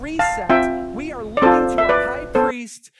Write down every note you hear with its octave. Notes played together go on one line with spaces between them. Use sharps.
F5 A5
C4 F4 E5 G5
D5
C4 F4 A4 C5
E5
B4 D5
B3 A4 C5